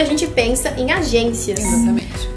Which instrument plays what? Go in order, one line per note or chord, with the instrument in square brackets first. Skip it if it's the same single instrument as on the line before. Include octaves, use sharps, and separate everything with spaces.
[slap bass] G1
[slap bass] D#2 A3 [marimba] A#3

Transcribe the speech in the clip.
a gente pensa em agências. Exatamente.